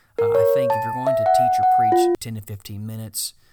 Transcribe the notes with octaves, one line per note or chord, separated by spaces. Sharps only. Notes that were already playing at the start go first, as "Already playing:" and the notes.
A#4
C#5
A5
E5
F#5
F#5
F4